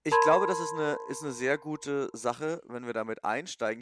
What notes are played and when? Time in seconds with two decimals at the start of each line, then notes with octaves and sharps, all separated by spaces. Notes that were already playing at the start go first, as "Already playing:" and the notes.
0.11 A#4 A5 B5 C6 G#6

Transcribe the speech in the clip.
Ich glaube, das ist eine, ist eine sehr gute Sache, wenn wir damit einsteigen.